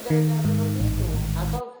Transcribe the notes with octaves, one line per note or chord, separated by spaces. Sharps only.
D#3
G#2
A1
A1